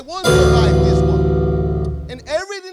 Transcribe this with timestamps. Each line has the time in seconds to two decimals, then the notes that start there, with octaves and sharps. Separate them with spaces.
0.24 A1 D2 B4 F5